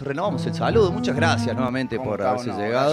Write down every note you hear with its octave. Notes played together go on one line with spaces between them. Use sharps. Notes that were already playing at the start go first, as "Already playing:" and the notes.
G#2 E3
E2 B2 B3
G#2 A#3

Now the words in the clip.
Renovamos el saludo, muchas gracias nuevamente ¿Cómo por haberse llegado.